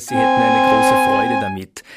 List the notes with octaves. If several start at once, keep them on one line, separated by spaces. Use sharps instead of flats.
C4 G#5